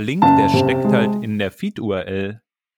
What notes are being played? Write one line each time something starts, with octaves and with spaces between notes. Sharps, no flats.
F#1 A5
C3
G#3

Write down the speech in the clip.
Link, der steckt halt in der Feed-URL